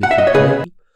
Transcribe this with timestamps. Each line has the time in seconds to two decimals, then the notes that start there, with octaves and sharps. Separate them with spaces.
0.03 F#5
0.11 E5
0.18 D#5
0.27 C#5
0.34 C#3 G#4 B4